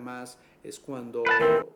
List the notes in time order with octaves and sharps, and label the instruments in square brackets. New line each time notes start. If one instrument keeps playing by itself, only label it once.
[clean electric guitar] B4 F5 A5
[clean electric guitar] D#2 E3 C4 [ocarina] A#4